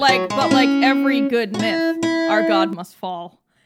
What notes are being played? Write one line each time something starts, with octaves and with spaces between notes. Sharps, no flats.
F#3
G#3
E4
C#4
F#4
E4
E4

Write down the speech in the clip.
like, but like every good myth, our God must fall.